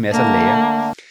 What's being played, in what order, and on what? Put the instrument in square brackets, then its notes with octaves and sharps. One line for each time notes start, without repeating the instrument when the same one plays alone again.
[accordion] D3 A3 D4 [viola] A#3